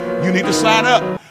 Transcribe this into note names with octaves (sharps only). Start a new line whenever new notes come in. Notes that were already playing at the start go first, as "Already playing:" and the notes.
Already playing: A#2 F3 F#3 B3 F4
D#3 B3 F4 B4 D#5
F#3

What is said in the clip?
You need to sign up.